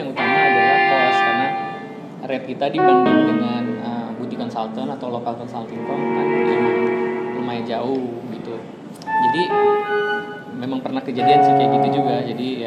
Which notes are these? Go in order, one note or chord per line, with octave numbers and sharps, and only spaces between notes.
F4 G4
F#4
A3 D#4
A#3 E4 F#4 G#4 A#4
A5
G#4
G#4 F#6
C#3 F#5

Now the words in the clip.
yang utama adalah cost karena rate kita dibanding dengan uh, boutique consultant atau local consulting firm kan emang lumayan jauh gitu. Jadi memang pernah kejadian sih kayak gitu juga. Jadi